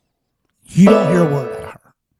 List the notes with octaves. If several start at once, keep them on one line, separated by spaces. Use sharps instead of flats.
A3 B3 A4 C#5 E5 D6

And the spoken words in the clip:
You don't hear a word out of her.